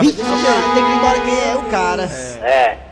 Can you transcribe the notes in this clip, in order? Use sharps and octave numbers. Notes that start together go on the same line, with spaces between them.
A#3 B3 G#4